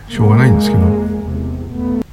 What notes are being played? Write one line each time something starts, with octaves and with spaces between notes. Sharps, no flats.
C2 C3 G#3 A#3
F2 C3
E2 C3
E2 B2 A3 B3